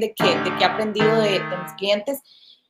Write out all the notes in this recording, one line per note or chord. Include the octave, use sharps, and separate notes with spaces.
A1 D3 D#4 G4 D6
D#3 A3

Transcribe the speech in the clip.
de qué de qué he aprendido de, de mis clientes,